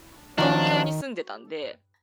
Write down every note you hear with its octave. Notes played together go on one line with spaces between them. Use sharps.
D#3 F3 F#3 A#3 C#4 D4 F#4 D5